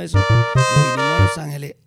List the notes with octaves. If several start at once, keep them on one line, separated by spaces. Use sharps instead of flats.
G2 A#4 D5
A2
A#2
C3 C5 D#5
D3
A#4 D5
G2